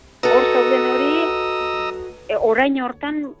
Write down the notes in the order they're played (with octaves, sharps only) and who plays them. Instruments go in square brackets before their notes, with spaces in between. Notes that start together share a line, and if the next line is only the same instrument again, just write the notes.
[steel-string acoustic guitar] F#4 A4 [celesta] B4 [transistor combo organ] D#5 A#5 E6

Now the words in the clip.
hor zauden hori, e, orain hortan